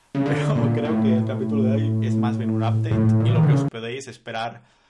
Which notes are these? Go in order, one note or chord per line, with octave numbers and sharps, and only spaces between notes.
C#3
D3
A#2
A2
A2
A#2
E3
D#3
D3
C#3